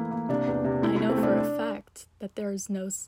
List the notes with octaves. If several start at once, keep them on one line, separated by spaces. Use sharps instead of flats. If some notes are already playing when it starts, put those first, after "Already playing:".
Already playing: E3 A3 A#3 E4
A#3
C3 D4
E2
C3
A3 E4
E4
A3
C4
A3
D4